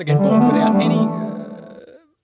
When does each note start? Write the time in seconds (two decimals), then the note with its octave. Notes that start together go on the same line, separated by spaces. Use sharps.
0.09 D3
0.19 G3
0.30 A3
0.40 B3
0.51 D4
0.62 A3
0.73 G3
0.83 E3
0.94 A3